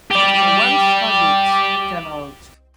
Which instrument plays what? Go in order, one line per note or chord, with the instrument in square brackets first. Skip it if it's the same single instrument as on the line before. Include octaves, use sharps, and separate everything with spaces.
[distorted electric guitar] G4 D5